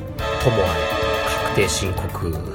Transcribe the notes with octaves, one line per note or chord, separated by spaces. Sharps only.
D3 A4 C#5 D#5 E5 A5